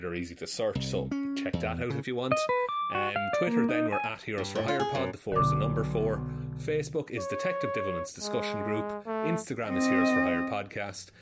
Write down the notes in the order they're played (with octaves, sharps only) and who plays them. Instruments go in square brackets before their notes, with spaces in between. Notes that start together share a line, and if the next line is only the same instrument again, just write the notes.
[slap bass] C2
C#4
E2
C#3
[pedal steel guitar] D#5
B4
D6
F#4
F5
D5
A#3
D#4
G#5
[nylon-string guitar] G2
A2
F4
G#4
F#2
[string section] B1 [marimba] D3 D6
[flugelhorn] C#5
G#3
A3
[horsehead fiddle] C4 D#5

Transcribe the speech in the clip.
They're easy to search, so check that out if you want. Um, Twitter, then we're at Heroes for Hire Pod. The four is the number four. Facebook is Detective Divilment's discussion group. Instagram is Heroes for Hire Podcast.